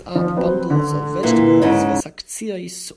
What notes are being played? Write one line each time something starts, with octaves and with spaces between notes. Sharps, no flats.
F3
F#3 C4 B4
D3
A#2 E3
G#2 C#3 D#4